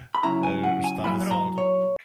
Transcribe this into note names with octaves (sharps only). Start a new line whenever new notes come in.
B5
C#3 F#3 C#4 E4 A#5
G#5
F#5
G#5
A#2 F#3 A#3 E4 B5
A#5
C#5